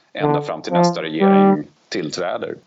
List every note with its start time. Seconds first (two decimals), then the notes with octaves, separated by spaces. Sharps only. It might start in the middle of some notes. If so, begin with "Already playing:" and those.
0.22 D3
0.71 F3
1.21 G3